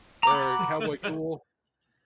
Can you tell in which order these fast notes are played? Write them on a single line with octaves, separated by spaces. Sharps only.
A#5 D6 F#5 B5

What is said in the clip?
or Cowboy Cool.